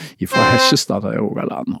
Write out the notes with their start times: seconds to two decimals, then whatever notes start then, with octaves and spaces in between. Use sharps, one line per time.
0.32 D3 F#3 A#3 C4 D4 C5